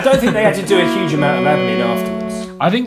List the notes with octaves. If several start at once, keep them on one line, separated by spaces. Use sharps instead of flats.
C#3 A#4
A#3 E4 F#4
F#3 B3
A3